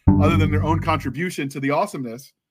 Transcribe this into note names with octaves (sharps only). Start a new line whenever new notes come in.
G1 F#2 G3 D4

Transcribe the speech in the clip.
other than their own contribution to the awesomeness,